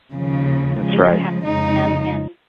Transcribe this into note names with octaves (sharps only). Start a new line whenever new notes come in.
D#2 C#3 F3
C#3 F3 G#3
F2 C#3 G#3 D#4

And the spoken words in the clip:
That's we right. just have to come and